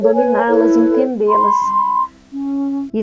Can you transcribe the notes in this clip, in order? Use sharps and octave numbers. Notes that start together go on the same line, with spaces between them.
A4 C#5
B4 C#5 G#5
E4 A4 B4 C#5
B5 C6
C#4